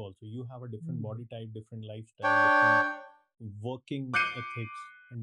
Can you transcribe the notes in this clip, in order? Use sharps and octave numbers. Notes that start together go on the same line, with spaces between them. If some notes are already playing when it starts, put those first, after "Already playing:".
D4 C#5 G5
D6 F#6 G6 C7 C#7 D#7